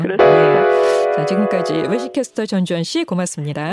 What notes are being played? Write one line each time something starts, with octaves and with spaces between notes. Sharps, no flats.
F#4 G#4 B4 D5 E5 F5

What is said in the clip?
그렇습니다. 예. 자, 지금까지 외식캐스터 전주현 씨 고맙습니다.